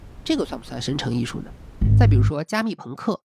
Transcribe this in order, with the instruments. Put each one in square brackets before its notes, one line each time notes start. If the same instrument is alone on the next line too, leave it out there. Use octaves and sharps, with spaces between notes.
[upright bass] G#1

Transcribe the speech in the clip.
这个算不算生成艺术呢？再比如说加密朋克，